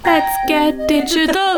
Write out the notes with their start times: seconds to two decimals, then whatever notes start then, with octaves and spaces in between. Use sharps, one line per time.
0.04 G5 A#5 G#6 A#6
0.43 C4 G4
0.78 D#5
0.97 F#5